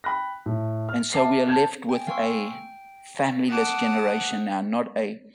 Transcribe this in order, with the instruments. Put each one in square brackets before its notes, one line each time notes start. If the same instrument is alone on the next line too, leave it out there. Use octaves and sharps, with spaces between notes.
[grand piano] G5 B5 F#6 A#6
A2
F6
E5 A5 D6 C7
A5 G6 G#6
[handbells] G5 G#5
F5 G5 G#5 C6 C#6 E6
G5
[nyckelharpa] F#5 D#6 [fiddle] A5 D6